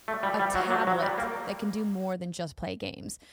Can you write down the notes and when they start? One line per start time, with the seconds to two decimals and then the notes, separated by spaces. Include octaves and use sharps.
0.08 A3
0.23 G3
0.40 G3
0.55 F#3
0.70 F#3
0.87 F#3
1.02 G3
1.18 A#3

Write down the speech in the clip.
a tablet that can do more than just play games.